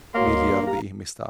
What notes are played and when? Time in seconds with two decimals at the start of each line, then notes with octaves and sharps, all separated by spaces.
0.15 A#3 F#4 C#5 F5 C6
0.26 D2 D#5
0.51 D4
0.67 G4 F5 A#5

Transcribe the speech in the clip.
miljardi ihmistä